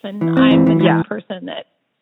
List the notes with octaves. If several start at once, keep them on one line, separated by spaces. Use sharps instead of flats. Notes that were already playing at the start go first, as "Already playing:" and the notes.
E3
C4
E3
E3
E3